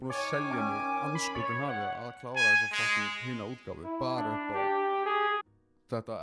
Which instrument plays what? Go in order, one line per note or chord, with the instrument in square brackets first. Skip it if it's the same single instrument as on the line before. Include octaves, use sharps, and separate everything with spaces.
[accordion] D#3 G#5 D6 [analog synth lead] C#5
[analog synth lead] C#4
B5
C#5
F#5
[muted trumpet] G#5
G#3
[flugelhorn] E4
D4
G4
G#4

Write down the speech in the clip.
búin að selja mig anskotin hafið að klára þessa fucking hina útgáfu bara upp á þetta,